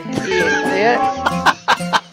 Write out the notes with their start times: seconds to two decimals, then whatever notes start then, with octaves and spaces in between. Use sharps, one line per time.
0.05 A3 C4
0.31 D2 A4
0.52 D4 G#5 G#6
0.95 C4 C#5
1.16 E2